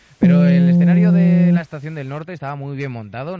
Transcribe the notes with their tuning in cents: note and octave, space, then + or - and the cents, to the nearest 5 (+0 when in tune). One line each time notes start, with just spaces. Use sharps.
F3 -5